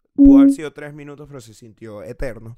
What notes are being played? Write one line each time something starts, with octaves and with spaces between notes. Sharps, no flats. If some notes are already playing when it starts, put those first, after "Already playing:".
C#4